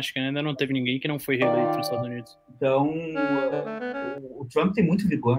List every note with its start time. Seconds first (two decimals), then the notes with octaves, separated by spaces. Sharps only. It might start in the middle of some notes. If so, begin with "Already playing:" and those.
1.41 D#3 F4 D5 G5
3.15 C#4
3.52 D3
3.65 A3
3.80 B3
3.93 C#4